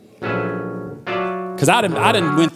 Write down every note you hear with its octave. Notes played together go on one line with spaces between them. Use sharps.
A#1 F#3 C#4 A4 B4 E5
F#3 F4 F#4 D5 E5 A5
A2 C#3
F#3 C#4